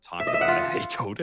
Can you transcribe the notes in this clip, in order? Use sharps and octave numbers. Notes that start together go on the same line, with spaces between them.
E5
D#5
E5
F#5
F4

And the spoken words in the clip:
talked about NA Dota